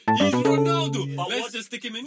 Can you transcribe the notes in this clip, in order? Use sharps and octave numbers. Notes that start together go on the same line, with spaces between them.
A2 A5
G2 D5
B2 B4
C#3 A4
A4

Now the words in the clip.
He's Ronaldo. But Let's what- just stick him in.